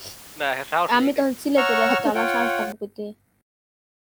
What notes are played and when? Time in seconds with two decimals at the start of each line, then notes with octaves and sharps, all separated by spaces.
1.57 C#5 F#5 A#5 C#6 E6 F6
2.15 F4 C#5 F#5 G5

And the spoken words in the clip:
না হ্যাঁ, সাহস আমি। তখন সিলেতে ব্যস্ত আমার সাহস থাকবে